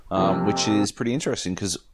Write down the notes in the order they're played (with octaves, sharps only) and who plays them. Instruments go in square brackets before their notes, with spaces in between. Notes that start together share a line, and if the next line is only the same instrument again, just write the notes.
[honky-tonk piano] F2 C3 F3 A#3 [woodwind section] C4